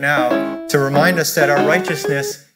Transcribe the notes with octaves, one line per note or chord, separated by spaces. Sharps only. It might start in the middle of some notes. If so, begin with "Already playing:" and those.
D#4
D#3 G#3 C#4 E4
F#3 A3 C#4
F4
D#3 G#3 C4 D#4 F#4
F#4
G4
G#4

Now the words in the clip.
now to remind us that our righteousness